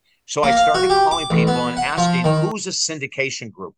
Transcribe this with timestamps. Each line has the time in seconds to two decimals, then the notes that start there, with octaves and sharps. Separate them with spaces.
0.43 A#3
0.57 F5
0.74 F#4
0.90 G4
1.11 D6
1.30 A1
1.47 B3
1.77 F#5
1.97 F3
2.24 D#3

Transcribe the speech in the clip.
So I started calling people and asking, who's a syndication group?